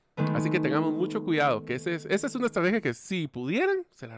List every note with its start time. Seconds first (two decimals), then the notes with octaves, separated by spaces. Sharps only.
0.17 D#3 G#3 A3 B3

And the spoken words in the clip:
Así que tengamos mucho cuidado, que esa es una estrategia que si pudieran, se la